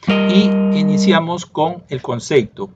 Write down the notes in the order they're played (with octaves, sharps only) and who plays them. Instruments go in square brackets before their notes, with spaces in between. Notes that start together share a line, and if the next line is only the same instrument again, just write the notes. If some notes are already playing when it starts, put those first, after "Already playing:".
[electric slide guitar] G3 A#4 D#5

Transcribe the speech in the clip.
y iniciamos con el concepto.